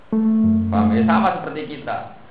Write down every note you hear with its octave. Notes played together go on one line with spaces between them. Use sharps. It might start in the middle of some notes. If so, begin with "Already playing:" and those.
A3
F#2
A3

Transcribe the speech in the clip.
Paham ya? Sama seperti kita.